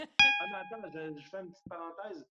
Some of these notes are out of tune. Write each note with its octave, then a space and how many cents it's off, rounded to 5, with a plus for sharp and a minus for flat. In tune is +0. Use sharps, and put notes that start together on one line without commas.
G#5 -25